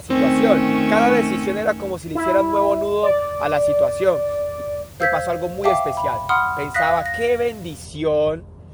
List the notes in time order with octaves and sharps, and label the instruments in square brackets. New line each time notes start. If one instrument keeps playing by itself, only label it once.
[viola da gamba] D#3 A3 C#4 [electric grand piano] C4
[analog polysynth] E4
D5
[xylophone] C5 F5 E6 G6 G#6 B6
E5 F5 G5 A5 D6
B5
F#5 B5 C6 D#6 F6
F5 D#6 F#6 A#6 B6
A#6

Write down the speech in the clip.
situación. Cada decisión era como si le hiciera un nuevo nudo a la situación. Me pasó algo muy especial. Pensaba, qué bendición